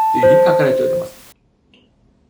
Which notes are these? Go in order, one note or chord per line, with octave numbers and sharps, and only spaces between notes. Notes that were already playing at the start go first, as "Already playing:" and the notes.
Already playing: A5
C5